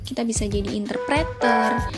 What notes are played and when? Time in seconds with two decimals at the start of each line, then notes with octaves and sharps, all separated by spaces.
0.93 B4
1.41 A4 B4 D5 F#5 G5 B5 G#6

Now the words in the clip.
Kita bisa jadi interpreter